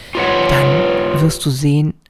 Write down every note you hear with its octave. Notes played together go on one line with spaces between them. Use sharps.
F4 G4 B4 C#5 F#5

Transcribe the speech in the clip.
Dann wirst du sehen,